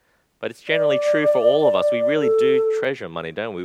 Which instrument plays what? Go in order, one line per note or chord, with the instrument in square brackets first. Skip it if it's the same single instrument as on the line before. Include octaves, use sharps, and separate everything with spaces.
[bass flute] D5
A4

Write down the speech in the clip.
But it's generally true for all of us. We really do treasure money, don't we?